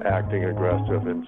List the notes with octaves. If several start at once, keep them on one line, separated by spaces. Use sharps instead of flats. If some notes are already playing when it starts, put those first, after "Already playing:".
Already playing: A3
G#2
G#2
G#2
G#2
G#2 C#4
G#2 B3
B3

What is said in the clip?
acting aggressive in